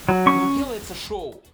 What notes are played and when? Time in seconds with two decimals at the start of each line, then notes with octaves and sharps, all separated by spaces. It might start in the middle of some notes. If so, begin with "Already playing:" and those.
0.09 F#3
0.26 C#4 C#6